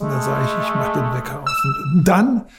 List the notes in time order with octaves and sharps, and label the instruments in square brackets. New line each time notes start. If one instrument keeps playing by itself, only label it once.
[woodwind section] G#3 A3
[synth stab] E6